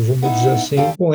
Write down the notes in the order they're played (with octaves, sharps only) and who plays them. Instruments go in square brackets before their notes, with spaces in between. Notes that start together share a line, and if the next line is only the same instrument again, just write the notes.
[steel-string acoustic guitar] B3 D#4 E4 [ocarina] F#5
[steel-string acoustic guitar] E2 G4 A4 [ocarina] F5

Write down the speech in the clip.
vamos dizer assim, com